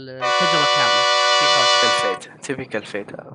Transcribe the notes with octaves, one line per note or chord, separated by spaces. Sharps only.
F#4 B4 D5